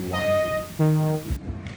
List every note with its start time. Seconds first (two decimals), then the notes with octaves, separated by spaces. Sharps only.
0.13 D#5
0.79 D#3